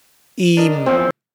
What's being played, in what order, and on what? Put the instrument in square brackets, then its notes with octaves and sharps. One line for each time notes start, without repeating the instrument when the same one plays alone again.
[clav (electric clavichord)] D4 A#4 D#5
[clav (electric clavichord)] E2 F3 [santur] C4